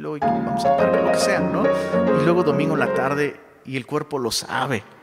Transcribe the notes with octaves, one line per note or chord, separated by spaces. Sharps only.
D#2 C#3 F3 G#3 F5 G#5
C#5 F5
F#2 F3 G#3 C4 C5 D#5
A#4 C#5
C5 D#5
C5 D#5
F2 D#3 F#3 C#4
A#4 C#5
F#2 F3 A#3 C#4 A#4 C#5
G#4 C5
C#2 C#3 F#3 C#4
A#4
C5
A#4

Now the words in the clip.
luego vamos al parque, lo que sea, ¿no? Y luego domingo en la tarde y el cuerpo lo sabe,